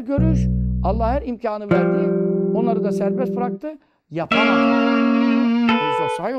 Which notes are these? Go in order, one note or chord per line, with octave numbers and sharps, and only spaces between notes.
B1
F3 G3
A#3 C#4 E5
A4 B4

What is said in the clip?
görüş Allah her imkanı verdi. Onları da serbest bıraktı. Yapamadılar. E işte o sahih